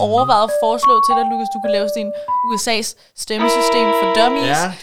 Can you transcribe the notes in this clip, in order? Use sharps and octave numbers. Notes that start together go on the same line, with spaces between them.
D#6
D5
C#6
G5
D5
B5
E4 A#4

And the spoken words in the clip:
overvejet at foreslå til dig, Lukas, du kunne lave sådan en USA's stemmesystem for dummies. Ja.